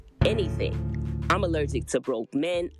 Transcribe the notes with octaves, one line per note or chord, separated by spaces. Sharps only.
D2 A2 C#3 F3